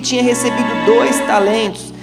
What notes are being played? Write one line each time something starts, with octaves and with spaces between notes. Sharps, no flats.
A#3 C#4 D#4 C#5 A5 B5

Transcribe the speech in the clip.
tinha recebido dois talentos,